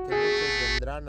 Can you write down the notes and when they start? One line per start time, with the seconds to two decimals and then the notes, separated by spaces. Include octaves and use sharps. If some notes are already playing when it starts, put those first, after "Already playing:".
Already playing: F#4
0.12 A3 G#4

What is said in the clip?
que muchos vendrán